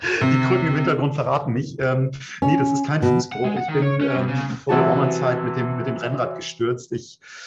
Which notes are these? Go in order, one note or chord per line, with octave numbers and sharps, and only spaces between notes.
C3
C#4
B2
F#5
G#3
F#5
D#3
C#5
C#4
G2
C#3
C3 E3 F#3 F#4 A5